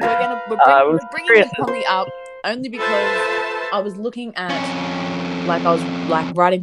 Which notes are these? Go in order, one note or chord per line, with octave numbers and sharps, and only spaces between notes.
B4 F5 A#5
C5
F4 A4 B4 C5 E5 A5
F2 C#4